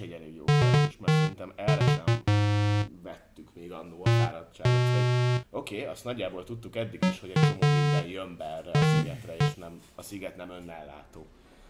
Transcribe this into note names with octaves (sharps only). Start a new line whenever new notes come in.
D3
B2
D3
D#3
D3
B2
D3
A#2
G#2
A#2
B2
F#3
D#3
D3
D3
D3
D#3
D3